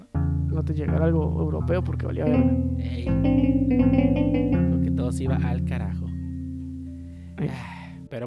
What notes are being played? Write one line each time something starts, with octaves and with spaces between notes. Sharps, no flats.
E2 C#3 E3
E2 C#3 E3
E2 B2
B3
E2 B2 C4
A#1 G#2 E3 C4
C4 D4
C#4
C4
B3
A#1 G#2 E3 C4
C4
B3 C#4
C4 D4
B3 C#4
E2 C#3 F3 C4
E2 C#3 F3